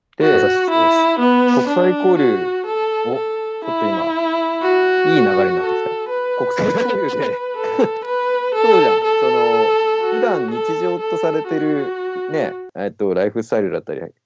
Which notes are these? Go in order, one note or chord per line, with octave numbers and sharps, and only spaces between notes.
F#4
E4
B3
D4
F#4
A4
A4
E4
F#4
A4
B4
A4
B4
A4
A4
F#4
A4
A4
F#4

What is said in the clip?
でま、そうです。国際交流を、ちょっと今、いい流れになってきた。国際交流で、そうじゃん。その、普段日常とされてる、ね、えっと、ライフスタイルだったり、